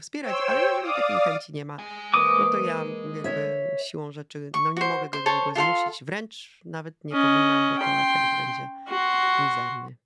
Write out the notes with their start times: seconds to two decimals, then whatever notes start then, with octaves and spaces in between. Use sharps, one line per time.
0.21 C5 C#5 G5 E6
0.79 D5 F5 D6 D#6
1.79 G#3 G#5
2.14 E3 A#3 C5 D6 D#6
3.24 C#5 E5
4.54 C#6
4.77 F#4 C5
5.13 C5
5.26 A4 C5 C#5
5.55 F4 A4 F5 C6
7.12 C#4 D#5
7.79 G5 C6
8.88 F#4 C6